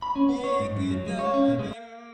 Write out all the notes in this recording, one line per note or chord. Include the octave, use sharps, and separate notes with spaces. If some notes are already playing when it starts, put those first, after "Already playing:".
B5
C#4
B3
C#5
G#2
F#2
F#3
G#3
C#5
C#4
B2
G#3